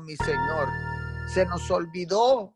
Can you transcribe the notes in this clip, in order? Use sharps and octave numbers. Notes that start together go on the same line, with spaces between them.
D#1 A#5 F6 A6